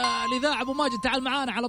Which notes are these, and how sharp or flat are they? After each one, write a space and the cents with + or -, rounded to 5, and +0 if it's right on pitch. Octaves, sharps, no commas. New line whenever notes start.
C6 +5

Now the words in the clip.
الإذاعة أبو ماجد تعال معانا على